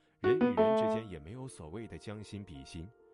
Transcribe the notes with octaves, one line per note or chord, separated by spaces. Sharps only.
F#4
B3
A3